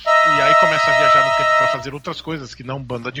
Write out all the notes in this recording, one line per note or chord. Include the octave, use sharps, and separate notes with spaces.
D#5 E5 A#5 E6